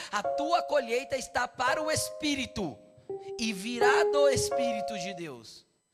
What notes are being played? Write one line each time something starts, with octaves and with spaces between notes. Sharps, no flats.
C#5 F5
C5 D#5
G4
G#4
C#5 F5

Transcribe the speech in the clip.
A tua colheita está para o espírito e virá do espírito de Deus.